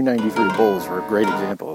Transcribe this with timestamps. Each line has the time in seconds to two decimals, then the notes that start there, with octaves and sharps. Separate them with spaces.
0.18 F#2 D3 G3 B4
0.36 A#4
0.50 C5
0.54 B4
0.73 D2 D3 F#3 B3 D#4
1.24 A#4
1.28 D#3 G#3 B3 B4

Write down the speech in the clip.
93 Bulls are a great example